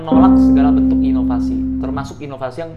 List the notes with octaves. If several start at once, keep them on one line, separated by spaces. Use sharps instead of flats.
C2 G3 C4